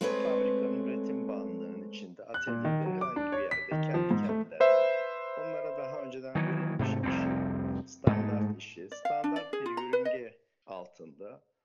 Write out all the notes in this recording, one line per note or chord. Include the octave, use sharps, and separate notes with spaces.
G#3 A3 C4 A4 B4 C#5
F#6
A#2
D#3
F#3
D6
D4
C#5
B6
D#3
F3
G#2
A3
B4 C5 E5
D#3 E3 F#3
G#2 C3 A3
F1 C2 F2 C4
G#2 G#3 A3
D5
F5
D4
D5
G#4
F4
A#5
B4
D#5